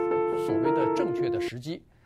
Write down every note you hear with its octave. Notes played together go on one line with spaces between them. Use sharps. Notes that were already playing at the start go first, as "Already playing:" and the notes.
Already playing: F4 A4
A4
A4
E4
A#4
A4
F4
F4